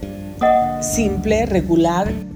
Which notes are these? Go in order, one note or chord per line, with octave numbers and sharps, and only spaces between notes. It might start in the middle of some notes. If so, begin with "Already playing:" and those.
G2
A#3 D#5 F#5 D#6
F#1 C#2 G2
D1 A3